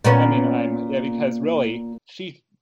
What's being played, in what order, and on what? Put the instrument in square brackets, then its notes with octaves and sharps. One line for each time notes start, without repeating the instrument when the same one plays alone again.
[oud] A#2 B3 C#4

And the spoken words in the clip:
I mean, I'm, yeah, because really, she